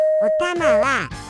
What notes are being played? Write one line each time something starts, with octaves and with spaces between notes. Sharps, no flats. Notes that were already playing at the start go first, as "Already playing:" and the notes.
Already playing: D#5
D#5